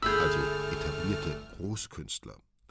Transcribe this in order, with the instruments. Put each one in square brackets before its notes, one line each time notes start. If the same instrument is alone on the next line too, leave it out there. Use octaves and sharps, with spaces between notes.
[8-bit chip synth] G1 A3 F6 [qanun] G#4 B5 [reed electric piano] E6 G6